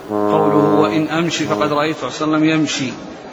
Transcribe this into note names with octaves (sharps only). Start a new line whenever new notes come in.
G#2
G#2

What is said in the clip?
قوله وإن أمشي فقد رأيت صلى الله عليه وسلم يمشي.